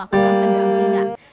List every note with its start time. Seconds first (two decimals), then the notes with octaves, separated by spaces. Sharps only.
0.13 G3 A#3